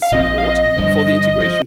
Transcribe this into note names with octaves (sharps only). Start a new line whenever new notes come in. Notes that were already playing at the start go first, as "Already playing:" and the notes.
F5
A#1 A#2 F3 C4 D#5
F5
D#5
G1 G2 F3
F3